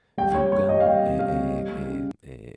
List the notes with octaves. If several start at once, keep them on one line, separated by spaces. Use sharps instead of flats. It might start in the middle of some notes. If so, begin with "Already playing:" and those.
G3 G5
G3 C#5
G3 C#5
G3 D#5
F5
G3 G5
C3
C3 F5
G3
G3
G3
C#3